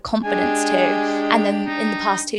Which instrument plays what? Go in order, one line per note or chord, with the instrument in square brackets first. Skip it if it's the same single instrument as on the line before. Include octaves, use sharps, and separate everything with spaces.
[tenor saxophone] G#3 [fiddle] D4 G4 [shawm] G#5
[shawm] D#4